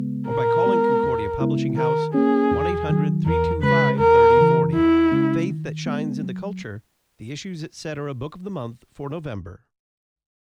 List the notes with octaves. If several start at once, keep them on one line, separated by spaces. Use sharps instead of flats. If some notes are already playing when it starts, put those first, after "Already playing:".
Already playing: C#3 G#3 B3
A#2 A#4
G#3 B3
E2
C#3 G#3 B3 E4
D#3 A#4
A#3 C#4 G#4
E2
D#3 F#3
E2 A#4
C#3 G#3 B4
E2 A#4
C#3 E3
E2 E4
C#3 G#3 C#4
D#3
G#3 B3
F#3